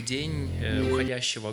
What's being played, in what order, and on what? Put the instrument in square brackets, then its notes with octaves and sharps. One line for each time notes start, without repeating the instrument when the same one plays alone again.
[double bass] F1
[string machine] C4 G4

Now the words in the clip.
день э, уходящего